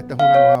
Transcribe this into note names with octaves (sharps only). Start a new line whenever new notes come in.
F5
C#5